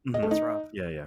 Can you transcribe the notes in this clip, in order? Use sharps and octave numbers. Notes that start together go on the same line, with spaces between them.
D#5
A3
D#4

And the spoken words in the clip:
Mhm. That's rough. Yeah, yeah.